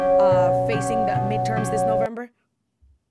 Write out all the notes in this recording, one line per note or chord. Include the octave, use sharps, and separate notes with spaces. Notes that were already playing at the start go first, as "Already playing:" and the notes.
Already playing: F#3 C#4 G4
B2
F#3 C#4 G4
B2
F#3 C#4 G4